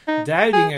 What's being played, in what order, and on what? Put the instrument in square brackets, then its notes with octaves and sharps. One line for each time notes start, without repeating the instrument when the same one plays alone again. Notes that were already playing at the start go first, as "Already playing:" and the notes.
[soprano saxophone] D#4
G#4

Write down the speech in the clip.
duidingen.